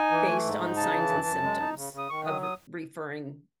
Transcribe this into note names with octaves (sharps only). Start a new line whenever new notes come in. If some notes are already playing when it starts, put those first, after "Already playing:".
Already playing: D#4 G#5
E3
A3
G#2
D#4
C#3 A5
E3
F#2
F#2
G#3
D#4
C#3
C#3
D#6
D#3 C#6
F#3 D#6
D#6